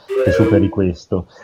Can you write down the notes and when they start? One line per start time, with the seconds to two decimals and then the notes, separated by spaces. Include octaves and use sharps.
0.09 G4
0.17 C5
0.25 C#5
0.33 A#4
0.41 E4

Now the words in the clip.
che, superi questo.